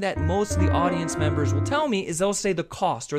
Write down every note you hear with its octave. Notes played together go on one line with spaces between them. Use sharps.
F2 D#4
F2 D4
D#4
D4
C#4
C4
D#4
E4
F4
G2 E4
F#2
G2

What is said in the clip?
that most of the audience members will tell me is they'll say the cost or